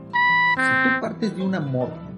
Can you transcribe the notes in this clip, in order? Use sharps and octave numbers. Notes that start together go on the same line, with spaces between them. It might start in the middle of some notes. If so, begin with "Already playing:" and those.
B5
C4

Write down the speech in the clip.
Si tú partes de un amor